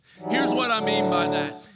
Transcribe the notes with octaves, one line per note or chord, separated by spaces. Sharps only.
G#2 E3 F#3 G3
A2 D3 F#3 D4